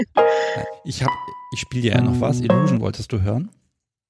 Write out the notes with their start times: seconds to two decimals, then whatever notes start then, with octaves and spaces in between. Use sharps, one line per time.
0.17 A#4 C5 D#5 G#5
1.08 B5
1.94 B2
2.50 F#3 C5 C#5